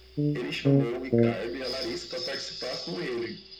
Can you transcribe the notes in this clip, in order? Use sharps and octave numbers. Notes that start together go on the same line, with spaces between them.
D3
C#3
A#2